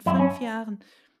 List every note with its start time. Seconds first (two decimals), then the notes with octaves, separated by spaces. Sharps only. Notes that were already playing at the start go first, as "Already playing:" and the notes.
0.06 F#2 E4
0.19 C#4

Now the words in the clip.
fünf Jahren,